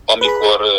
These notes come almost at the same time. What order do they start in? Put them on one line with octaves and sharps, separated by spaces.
B4 G#4 B5